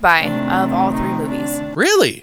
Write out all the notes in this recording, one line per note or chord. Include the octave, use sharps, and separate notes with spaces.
C3 D#3 A3 C4 D4
D#4
D4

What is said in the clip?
by of all three movies. Really?